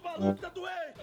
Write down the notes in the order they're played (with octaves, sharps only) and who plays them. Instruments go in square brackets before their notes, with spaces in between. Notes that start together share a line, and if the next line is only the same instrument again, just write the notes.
[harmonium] G2 G3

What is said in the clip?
o maluco, tá doente!